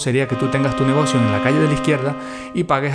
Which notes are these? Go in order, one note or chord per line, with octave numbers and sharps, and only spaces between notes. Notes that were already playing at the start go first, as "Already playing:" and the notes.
C4 D#5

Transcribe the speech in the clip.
sería que tú tengas tu negocio en la calle de la izquierda y pagues